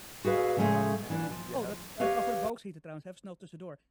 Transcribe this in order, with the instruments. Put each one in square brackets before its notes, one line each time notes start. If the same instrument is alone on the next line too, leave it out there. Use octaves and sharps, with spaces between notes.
[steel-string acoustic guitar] F#4 G#4 B4 F5
A2 C#3 F3 F#3 G#3 A3
E3 D4
F3
G4 B4 C#5 D#5 F5